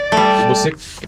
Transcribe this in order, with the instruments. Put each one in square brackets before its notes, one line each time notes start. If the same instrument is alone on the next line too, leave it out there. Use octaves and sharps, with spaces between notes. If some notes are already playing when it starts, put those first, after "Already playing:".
Already playing: [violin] D5
[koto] A3
G3